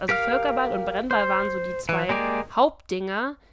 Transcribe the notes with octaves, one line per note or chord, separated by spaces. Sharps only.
G4 A#4 F5 F6
C5
E3
G#3 A#3 G4 D5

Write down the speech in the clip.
Also Völkerball und Brennball waren so die zwei Hauptdinger,